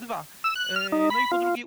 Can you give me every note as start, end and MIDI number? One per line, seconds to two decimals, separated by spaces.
0.44 0.54 88
0.56 0.75 90
0.76 0.87 89
0.92 1.09 63
1.10 1.32 83
1.32 1.55 65